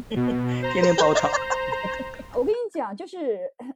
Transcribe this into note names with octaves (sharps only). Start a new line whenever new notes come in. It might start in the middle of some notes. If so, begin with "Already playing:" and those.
B2
C5 A#5